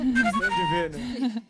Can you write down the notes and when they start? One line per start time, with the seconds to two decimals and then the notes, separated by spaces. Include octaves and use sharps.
0.16 G6
0.24 F5
0.33 C#6
0.42 F#6
0.50 A#5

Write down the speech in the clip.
Gostando de ver, né?